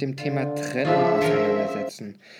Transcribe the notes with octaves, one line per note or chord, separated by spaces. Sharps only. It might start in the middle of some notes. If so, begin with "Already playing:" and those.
D3 F4
F3 D4 E4 F4 G#4 E5
F3 C#4 A#4 C5